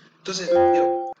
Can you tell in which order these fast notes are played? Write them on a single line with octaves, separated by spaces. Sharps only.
C5 F4 G5